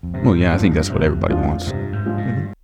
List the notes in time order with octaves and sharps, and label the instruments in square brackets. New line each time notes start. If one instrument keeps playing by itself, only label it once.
[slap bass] F2
[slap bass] G2 [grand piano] C3
[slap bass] G#2
[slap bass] F2 [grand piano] F3 G#3 D4 F4
[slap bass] G2
[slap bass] F2 [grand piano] C3
[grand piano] F3 G#3 D4 F4
[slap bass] G2 [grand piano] C3
[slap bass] G#2
[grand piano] F3 G#3 D4 F4
[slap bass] G2